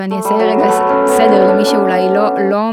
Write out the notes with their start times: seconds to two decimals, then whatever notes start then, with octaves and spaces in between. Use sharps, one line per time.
0.11 A3
0.25 G3
0.40 F#3
0.60 B3
0.68 A3
0.89 C#4
1.08 B3
1.20 B3
1.28 C#4
1.48 D4
1.67 C#4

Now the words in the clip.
אני אעשה רגע סדר למי שאולי לא, לא